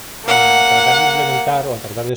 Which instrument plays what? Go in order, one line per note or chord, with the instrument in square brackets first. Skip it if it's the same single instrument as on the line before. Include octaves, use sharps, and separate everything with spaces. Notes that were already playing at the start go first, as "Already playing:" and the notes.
[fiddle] A#3 F#5